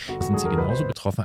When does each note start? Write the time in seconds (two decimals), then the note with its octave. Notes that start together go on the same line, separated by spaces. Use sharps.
0.08 G1 F#4
0.21 F#4
0.33 G2 D3 G#4
0.45 A#4
0.57 C#2 B4
0.70 C5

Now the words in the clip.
sind sie genauso betroffen.